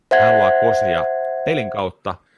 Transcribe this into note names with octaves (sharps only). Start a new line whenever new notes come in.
C5 E5 F#5 G#6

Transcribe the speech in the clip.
Hän haluaa kosia pelin kautta